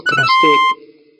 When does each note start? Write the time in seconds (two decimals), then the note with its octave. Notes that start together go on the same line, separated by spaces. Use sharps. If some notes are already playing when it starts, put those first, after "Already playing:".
0.06 F#6
0.12 E6
0.17 F#6
0.23 E6
0.29 C6